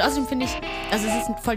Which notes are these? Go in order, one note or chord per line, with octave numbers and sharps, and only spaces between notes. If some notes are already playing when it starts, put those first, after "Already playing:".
A4
D#4 F4
E4 G4 G#4
E5 G#5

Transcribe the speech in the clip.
außerdem finde ich, also es ist voll